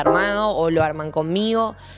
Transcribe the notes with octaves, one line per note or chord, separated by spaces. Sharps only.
E4 G4 G#4 C5 D#5 E5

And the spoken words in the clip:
armado o lo arman conmigo.